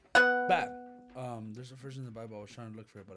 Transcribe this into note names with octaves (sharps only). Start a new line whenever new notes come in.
B3 F#5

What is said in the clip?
bad. Um, there's a verse in the Bible I was trying to look for it, but